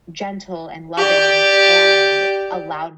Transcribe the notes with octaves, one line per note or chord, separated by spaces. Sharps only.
G4 D5